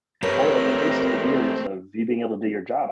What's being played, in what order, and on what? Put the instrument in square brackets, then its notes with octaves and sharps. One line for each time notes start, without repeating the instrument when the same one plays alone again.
[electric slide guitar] A3 G4 B4 [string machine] C4 [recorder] A#4 [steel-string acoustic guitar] C#5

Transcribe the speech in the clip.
oil that greases the gears of you being able to do your job.